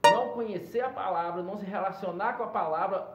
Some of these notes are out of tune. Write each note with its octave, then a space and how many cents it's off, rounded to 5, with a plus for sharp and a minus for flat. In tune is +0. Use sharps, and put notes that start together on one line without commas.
B4 -30 D5 +0 A#5 +0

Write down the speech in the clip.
não conhecer a palavra, não se relacionar com a palavra,